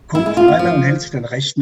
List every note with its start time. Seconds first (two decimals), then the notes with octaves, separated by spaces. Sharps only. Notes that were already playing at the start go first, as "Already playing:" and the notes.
0.15 E4
0.26 G#3
0.37 F4
0.48 F4
0.59 F3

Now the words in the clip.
kommt einer und hält sich den rechten